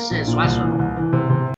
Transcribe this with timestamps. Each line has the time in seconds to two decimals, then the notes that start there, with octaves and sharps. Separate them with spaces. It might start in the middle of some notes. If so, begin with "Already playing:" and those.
Already playing: A#3
0.11 A#1
0.27 A#2
0.44 C2
0.61 E3
0.79 C2
0.96 E3
1.13 C3
1.30 C3